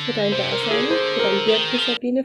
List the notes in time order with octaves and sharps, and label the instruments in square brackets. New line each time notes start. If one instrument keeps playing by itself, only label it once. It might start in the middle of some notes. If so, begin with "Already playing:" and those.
Already playing: [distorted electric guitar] D3
[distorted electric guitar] C3 [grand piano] C5
[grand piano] A#4
[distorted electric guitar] D3
[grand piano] G#4
C5
A#4
[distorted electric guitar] D#3
F3